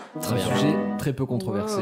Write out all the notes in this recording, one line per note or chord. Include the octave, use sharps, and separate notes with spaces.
D#3 B3
G2 G#3 F#4 D#5 A5